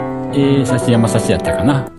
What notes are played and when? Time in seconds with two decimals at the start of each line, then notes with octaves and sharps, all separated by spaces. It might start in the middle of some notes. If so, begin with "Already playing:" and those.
Already playing: C3 D4 G4 C5 F#5
0.30 B2
0.42 C3
0.56 C3
0.68 D3 B4 E5 B5
0.81 F#3
0.94 G3
1.07 A3
1.46 E4 B4 E5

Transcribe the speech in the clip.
えー、刺山刺しやったかな？